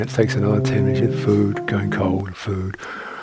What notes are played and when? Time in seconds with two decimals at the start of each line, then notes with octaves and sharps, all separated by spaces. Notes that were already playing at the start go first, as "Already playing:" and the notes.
0.05 C3
0.20 C3
0.35 C3
0.49 C3
0.64 C3
0.80 C3
0.95 G3
1.10 D#3
1.25 F4
1.40 D#3
1.55 F4
1.69 G#3
1.84 D#3
1.99 C#4